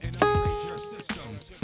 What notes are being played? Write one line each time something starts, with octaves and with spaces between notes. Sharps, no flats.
G#4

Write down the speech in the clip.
and upgrade your systems.